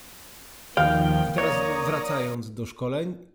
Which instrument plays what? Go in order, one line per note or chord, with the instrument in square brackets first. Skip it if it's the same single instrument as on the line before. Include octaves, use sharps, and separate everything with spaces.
[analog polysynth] D#2 D#3 F3 [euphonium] A#3 [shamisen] F5 [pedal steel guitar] G5
[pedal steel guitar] C#5 [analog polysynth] D5 A#5 D#6